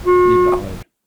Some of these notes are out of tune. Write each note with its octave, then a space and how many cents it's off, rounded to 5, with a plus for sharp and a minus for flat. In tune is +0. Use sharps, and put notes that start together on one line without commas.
F#4 -45